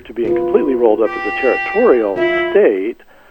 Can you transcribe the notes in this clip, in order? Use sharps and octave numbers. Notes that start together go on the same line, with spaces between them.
F4 B4
G4
E4 F4 E5